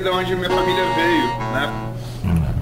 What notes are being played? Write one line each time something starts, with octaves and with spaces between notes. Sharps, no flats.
F#3
A#3 F#4 C#5 G#5
A2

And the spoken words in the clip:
de onde minha família veio, né? Hum.